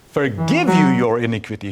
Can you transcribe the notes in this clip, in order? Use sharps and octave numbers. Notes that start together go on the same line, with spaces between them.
E3
F#3